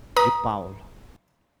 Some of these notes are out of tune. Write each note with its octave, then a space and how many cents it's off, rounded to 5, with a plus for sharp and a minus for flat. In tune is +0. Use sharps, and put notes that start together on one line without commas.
B4 -15 A#5 +20 D#6 +0